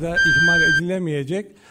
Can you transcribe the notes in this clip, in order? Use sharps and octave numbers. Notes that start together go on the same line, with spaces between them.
G6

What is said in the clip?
da ihmal edilemeyecek